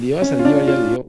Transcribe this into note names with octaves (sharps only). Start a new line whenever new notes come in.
C#4
F4
D4
F4